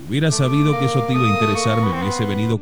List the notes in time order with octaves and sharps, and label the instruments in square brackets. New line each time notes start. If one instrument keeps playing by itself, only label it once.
[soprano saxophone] A3 [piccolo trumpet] D6
[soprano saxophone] A#3
[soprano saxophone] A3 [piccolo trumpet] D#6
[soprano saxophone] A#3
A3
[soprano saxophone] A#3 [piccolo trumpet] C#6
[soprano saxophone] A#3
B3
[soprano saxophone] C4 [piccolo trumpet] C6
[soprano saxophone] B3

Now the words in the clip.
hubiera sabido que eso te iba a interesar, me hubiese venido